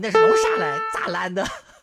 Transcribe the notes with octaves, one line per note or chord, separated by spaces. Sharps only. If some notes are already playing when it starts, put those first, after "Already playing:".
A4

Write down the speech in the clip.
那是弄啥嘞？咋拦的？